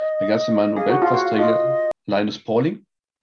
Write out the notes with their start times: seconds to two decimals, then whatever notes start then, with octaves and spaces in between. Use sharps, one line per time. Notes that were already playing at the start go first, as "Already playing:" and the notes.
Already playing: D#5
0.76 G#4 F5
0.89 F#4 F#5
1.02 F4
1.08 F5
1.14 F#4
1.22 F5
1.38 F4 D#5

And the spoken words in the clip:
Da gab es mal einen Nobelpreisträger, Linus Pauling.